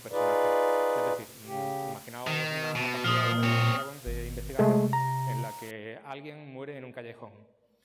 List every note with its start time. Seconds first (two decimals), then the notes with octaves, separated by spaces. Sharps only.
0.12 D#4 F4 G#4 B4 D5
1.46 C#3 G4
2.27 D#3
2.76 B2
3.04 A#2 F3 D#6 F6
3.43 C4 C#5
4.06 G#1
4.59 C3 G#3 A3 G#4
4.93 A#5